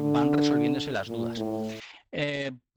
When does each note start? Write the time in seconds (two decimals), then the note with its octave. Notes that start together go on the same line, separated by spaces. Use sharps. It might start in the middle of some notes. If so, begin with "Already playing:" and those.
Already playing: D3
1.08 A#2
1.37 A2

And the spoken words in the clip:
van resolviéndose las dudas. Eh,